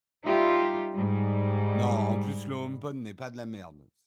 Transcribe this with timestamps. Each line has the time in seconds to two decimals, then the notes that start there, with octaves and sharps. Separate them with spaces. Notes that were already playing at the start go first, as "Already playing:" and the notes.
0.24 G3 D#4 F4 G4 E5
0.94 G#2 G3